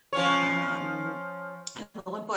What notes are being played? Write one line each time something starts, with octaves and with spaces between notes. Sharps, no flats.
F3 C#4 C#5